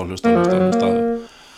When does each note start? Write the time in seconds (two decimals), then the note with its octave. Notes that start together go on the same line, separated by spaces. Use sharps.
0.25 A#3
0.36 F3
0.48 F#3
0.60 F#3
0.72 A#3